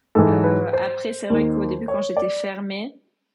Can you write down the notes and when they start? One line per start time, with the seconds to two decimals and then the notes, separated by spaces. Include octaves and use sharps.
0.15 G#2 E3 A4
0.44 B4
0.73 C5
1.30 D#2 D#3
1.88 C#5
2.17 D5